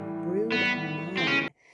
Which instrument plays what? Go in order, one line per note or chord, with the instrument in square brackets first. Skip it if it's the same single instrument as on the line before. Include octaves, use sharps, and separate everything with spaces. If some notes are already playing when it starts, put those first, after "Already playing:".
Already playing: [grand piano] A2 E3 G3
[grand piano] A2 E3 G3 [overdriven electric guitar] B3
[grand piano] C#2 C#3 E3 G#3 B3 [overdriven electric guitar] C4
[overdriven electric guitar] C#4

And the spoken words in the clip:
brewed mine,